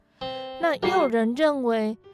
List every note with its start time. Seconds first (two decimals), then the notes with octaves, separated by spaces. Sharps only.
0.21 C4
0.83 G3 A#3 F#4 G#4 C7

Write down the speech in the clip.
那也有人认为，